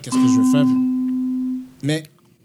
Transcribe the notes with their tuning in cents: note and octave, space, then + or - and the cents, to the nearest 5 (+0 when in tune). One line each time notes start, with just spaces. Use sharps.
C4 -35
C4 -40